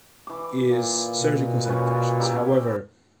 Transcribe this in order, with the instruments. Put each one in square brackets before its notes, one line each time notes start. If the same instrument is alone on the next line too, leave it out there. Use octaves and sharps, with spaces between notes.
[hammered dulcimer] E3 D6
[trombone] A#2
[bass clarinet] B2
[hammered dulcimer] C#4 B4
E4 G4 A#4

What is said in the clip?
is surgical site infections. However,